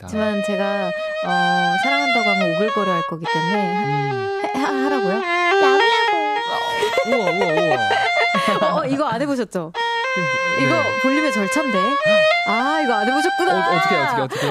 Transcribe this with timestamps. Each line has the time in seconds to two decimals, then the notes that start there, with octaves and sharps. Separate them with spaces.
0.15 D#5
1.27 G5
1.84 F5
2.41 D#5
2.68 C#5
3.25 A#4
3.54 G#4
4.10 G4
4.39 G#4
4.67 G4
5.24 F4
5.51 G4
5.80 A#4
6.08 G#4
6.36 A#4
6.93 F5
7.50 D#5
7.78 G5
8.06 F5
8.35 C#5
9.76 A#4
10.04 C5
11.45 C5
11.74 C#5
12.02 D#5
12.31 F5
12.59 G5
13.72 F5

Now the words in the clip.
하지만 제가 어 사랑한다고 하면 오글거려 할 거기 때문에 하, 음. 해, 하 라고요. 라블라브. 어, 우와 우와 우와. 어, 이거 안 해보셨죠? 뭐, 네. 이거 볼륨의 절차인데. 아, 이거 안 해보셨구나. 어, 떻게 어떻게, 어떻게?